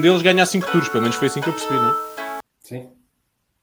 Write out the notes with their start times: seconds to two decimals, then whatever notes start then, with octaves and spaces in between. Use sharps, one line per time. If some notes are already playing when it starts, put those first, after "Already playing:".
Already playing: A3 E4
0.10 B4
0.29 C#5
0.61 C#5
0.66 A3 C#4 F#4 A4 B4
1.05 B4
1.42 D#4 B4
1.46 A4
1.61 A4
2.17 A3 C#4 E4